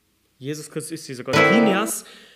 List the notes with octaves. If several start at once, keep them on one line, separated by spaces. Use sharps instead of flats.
D3 D#3 C4 E4 B4